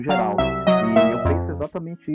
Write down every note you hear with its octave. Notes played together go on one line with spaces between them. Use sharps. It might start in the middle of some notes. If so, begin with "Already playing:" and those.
F#3 F5
C2 E5
F#3 D#5
A#2 E5
F2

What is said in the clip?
geral. E eu penso exatamente